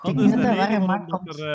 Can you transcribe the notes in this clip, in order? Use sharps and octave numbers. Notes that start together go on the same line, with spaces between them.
D3
C4
A#3
G#3